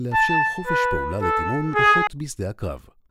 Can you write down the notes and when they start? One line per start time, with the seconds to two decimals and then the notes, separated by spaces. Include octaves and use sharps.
0.13 A5
0.66 B4
1.22 A4
1.75 G#4